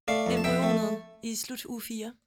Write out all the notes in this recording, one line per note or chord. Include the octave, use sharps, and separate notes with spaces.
A3 D5 F5
F2
A5
F2 E5 G5
A3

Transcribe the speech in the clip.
embryonet i slut uge 4.